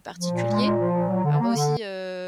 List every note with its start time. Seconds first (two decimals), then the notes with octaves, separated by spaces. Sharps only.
0.15 F3
0.31 A#2
0.46 G#3
0.61 A#2
0.77 F3
0.93 A#2
1.08 F#3
1.23 D3
1.39 A#3
1.54 D3